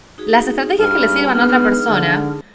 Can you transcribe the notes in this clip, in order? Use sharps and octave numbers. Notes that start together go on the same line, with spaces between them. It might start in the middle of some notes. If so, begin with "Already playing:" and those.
D#4 F#4 G#4
G2 F6
B3 D4 D#4 G#4
D3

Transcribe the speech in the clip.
Las estrategias que le sirvan a otra persona